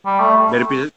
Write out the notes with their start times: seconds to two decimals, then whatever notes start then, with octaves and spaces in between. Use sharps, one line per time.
0.06 G3
0.19 A3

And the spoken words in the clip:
Dari fil-